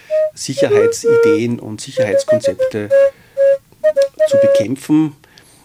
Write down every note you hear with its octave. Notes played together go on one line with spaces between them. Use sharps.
D#5
C#5
G#4
A#4
A#4
C5
C#5
D#5
C#5
C5
C#5
C#5
D#5
C#5
D#5
C#5